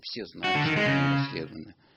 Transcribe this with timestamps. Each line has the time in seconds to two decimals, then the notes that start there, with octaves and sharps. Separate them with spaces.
0.44 F#4
0.55 D3
0.66 D#3
0.76 G#3
0.87 C#3